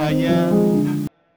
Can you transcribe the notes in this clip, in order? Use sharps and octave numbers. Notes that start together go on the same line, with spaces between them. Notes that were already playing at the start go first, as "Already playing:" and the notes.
Already playing: D#3 D#4
C4
F3
G#3
D3